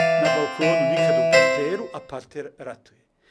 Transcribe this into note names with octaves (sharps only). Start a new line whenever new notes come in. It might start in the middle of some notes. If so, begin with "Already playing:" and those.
Already playing: E3 D5 F5
C4
E3
E3
C4 C5 E5